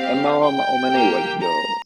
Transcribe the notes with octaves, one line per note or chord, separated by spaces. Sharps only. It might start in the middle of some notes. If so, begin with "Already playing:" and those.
Already playing: C4 G4 F5
G5
A#3 G4
A#5